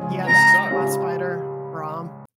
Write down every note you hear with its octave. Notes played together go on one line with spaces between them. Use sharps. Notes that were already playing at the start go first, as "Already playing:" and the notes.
Already playing: C#3 F3 G#3 C#4 G#4
C#2 A#5
C#3 G3 C#4 F4